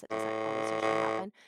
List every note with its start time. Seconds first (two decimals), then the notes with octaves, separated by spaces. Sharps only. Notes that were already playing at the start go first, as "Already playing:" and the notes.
0.11 A2
0.81 A2